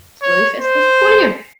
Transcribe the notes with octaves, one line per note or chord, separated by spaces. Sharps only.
C#5
C5